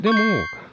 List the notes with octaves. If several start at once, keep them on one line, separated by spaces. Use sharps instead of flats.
C#6
G6
C7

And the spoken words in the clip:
でも